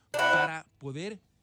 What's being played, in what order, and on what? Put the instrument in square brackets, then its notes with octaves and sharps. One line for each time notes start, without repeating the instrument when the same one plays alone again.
[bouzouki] D4
[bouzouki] C4 E4 [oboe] F#5